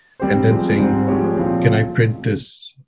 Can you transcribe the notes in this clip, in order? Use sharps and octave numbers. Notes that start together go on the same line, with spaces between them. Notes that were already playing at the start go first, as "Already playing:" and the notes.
G3 C4 G4 C5
F3 G#3 C4
G#2 G3 C4
F3 G#3 C4 G4 C#5
A#2 F3 C4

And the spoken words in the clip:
and then saying, can I print this